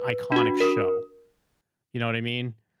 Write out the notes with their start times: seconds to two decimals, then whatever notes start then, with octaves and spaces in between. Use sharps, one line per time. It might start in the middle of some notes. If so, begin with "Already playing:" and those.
Already playing: B4
0.32 D4 F#4
0.60 A#4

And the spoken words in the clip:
iconic show. You know what I mean?